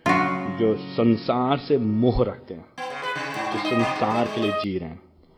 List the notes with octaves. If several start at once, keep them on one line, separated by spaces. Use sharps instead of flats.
C#3 F#3 F4 F#4
B3
C#3
B4
C3
G#2
G2
D#5
B2
G#2
G3
G#3
D#5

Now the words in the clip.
जो संसार से मोह रखते हैं, जो संसार के लिए जी रहे हैं।